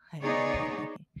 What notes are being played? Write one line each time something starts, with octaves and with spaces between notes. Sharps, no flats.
B3 D#4 G#4 C#5 D5